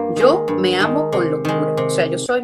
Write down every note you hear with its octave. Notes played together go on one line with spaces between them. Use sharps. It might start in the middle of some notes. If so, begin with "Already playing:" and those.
Already playing: G2 A#3
D#3 G#3
G2
D#3 G#3
C3
D#3 G#3
C3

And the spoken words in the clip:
Yo me amo con locura. O sea, yo soy